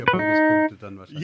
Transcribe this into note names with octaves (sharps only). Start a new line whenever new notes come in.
B4
F#3
D#4